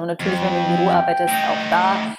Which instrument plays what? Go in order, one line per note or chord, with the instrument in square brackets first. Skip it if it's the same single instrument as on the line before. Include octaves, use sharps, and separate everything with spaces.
[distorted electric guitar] F2 [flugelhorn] G5
[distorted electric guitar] A2 D#4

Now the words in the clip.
Und natürlich, wenn du im Büro arbeitest, auch da